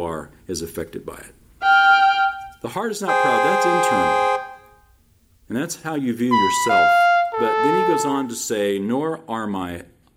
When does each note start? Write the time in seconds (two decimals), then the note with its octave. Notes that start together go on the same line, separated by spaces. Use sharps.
1.62 G5 F6
3.08 G#4 C5 G5
6.31 B5
6.70 F5
7.34 A4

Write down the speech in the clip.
are is affected by it. The heart is not proud, that's internal. And that's how you view yourself. But then he goes on to say, Nor are my